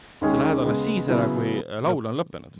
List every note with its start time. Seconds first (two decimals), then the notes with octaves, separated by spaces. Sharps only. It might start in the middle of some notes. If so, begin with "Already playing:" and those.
0.21 D#2 D#3 G#3 C#4 G#4
0.64 C#3 G#3 B3
1.08 C#3 F#3 B3 E4